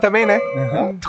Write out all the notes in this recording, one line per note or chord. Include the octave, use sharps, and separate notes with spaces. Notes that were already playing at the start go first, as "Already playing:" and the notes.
B4 C#5